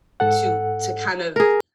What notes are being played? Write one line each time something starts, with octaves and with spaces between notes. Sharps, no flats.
G#2 A4 F#5
G#4 A#4